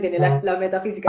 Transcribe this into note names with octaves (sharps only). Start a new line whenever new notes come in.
D3
C#3